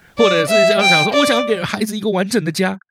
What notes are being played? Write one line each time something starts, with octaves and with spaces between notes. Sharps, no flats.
D5
E5
G5
D5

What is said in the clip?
或者是这样想说，我想要给孩子一个完整的家，